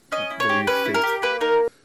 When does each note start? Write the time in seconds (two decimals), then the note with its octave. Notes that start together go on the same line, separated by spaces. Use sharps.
0.12 C#4 D#5
0.30 E4
0.40 C#5
0.49 G4
0.67 C#4 B4
0.85 E4
0.94 A#4
1.03 G4
1.22 A#3 B4
1.41 D#4 A#4